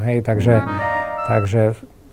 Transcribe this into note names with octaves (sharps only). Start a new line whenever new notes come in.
F2 A#2
C#4
G2 D#4
D5 D#5 F5 A#5
E6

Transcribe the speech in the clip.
Hej? Takže, takže